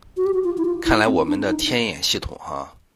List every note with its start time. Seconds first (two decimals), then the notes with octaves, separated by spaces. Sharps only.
0.17 F#4
0.25 G4
0.34 F#4
0.44 F4
0.58 E4
0.65 F4
0.86 E4
1.06 C4
1.27 D4
1.48 D#4